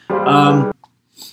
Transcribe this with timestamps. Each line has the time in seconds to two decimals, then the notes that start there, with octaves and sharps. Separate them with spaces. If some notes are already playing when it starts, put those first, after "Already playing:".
0.10 G3 G#4 C5 F5 B5
0.47 D#4 G#4 B4